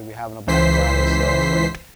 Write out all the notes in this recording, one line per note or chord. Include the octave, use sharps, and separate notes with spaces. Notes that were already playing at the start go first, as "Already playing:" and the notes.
C#2 E3 C5 B6 C7